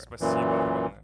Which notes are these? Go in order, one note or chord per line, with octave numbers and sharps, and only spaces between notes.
F#2 A#2 E3